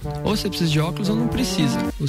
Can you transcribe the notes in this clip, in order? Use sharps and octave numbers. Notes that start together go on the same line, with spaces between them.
D3
E3
D3
E3
F#3
G3
A#3
D4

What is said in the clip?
ou você precisa de óculos ou não precisa. O, uhum.